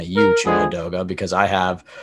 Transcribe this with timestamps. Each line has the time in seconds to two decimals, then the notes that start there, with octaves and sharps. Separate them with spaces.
0.16 A#4
0.44 D3 F3 G#3 B3 G#4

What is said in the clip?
at you, Chuma Edoga, because I have